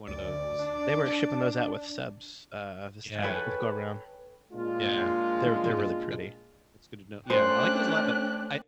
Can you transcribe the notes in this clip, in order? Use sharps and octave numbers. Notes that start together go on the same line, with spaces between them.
D2 D5
D4
A4 B4 C#5 G5 G#5
A#2 G#3 D4 F4
A3 C#4 D4 C5 D5 G5 F#6